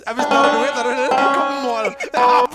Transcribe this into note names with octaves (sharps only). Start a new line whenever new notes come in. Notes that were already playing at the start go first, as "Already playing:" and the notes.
D4
C#4
D4
C4
C#4
B3